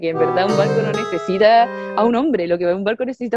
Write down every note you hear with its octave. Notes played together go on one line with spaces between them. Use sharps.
B2 B3 G4
C2 D3 D#4
C5
G#4 E5
G3 C5 D#5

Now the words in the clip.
Que en verdad un barco no necesita a un hombre, lo que un barco necesita